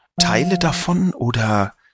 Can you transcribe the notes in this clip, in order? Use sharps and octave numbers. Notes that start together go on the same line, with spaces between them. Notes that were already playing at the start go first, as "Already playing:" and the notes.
F3 F5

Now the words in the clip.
Teile davon oder